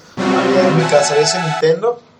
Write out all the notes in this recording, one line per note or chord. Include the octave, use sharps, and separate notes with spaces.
B2 F#3 G3 C4 F4 F#4
E5 F#5 G#5 A5 E6